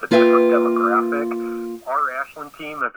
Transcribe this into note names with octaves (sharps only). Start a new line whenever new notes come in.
A#3 F4 B4 E5 F5 G5